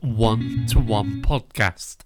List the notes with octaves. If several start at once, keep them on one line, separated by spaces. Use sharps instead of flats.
A#2
A#3
C#4
A#2
A#2
C#4
C#4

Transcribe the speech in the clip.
One to One podcast.